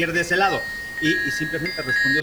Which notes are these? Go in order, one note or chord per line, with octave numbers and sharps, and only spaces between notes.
C7
A#6
A#6
G#6
C7
G#6
A#6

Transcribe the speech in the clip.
ir de ese lado. Y, simplemente respondió,